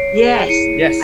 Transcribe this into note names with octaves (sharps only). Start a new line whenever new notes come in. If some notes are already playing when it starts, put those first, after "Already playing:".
Already playing: C#5 C7 D7
G#4
E4 C#7 D#7
E4